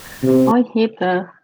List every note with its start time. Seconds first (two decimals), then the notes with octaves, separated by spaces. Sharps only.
0.23 C3